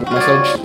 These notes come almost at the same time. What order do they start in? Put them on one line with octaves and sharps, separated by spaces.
F#4 F4 C#5 D5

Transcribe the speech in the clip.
the massage